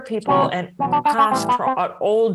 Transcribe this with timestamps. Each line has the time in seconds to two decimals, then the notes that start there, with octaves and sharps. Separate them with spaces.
0.27 D2 C3 E3 G3 C#4
0.79 E2 B2 F#3 C#4
0.92 D4
1.05 D4
1.18 C#4
1.31 A2 E3 G3 C4
1.49 B3
1.67 C4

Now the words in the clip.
people and past tra- uh, old